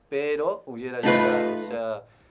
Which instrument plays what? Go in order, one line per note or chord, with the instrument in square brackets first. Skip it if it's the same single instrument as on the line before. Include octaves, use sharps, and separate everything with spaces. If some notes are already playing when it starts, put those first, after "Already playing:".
[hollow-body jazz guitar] A3 D#4 F4 B4